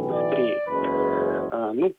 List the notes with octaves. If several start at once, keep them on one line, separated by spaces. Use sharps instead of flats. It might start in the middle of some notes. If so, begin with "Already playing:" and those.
Already playing: B1 A2 E3
D5
F#1 E2 C#3 G#3 C#4 B4